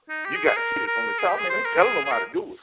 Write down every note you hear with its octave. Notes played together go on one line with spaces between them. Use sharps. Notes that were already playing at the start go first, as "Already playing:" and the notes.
D#4
G4
G#4
G#4
A#4
A#4
G#4
G4
G#4
C5
A#4
G#4
G#4
A#4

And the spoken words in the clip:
You got to hit it from the top. Man, they telling them how to do it.